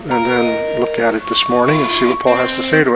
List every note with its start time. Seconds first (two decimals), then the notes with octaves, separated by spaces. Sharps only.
0.11 A#4
0.37 D#5
1.20 C#6
1.68 E4 F4
2.27 C4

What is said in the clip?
and then look at it this morning and see what Paul has to say to